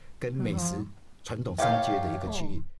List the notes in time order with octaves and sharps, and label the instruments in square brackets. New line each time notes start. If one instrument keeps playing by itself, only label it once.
[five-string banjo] A3 G4 C#5 F5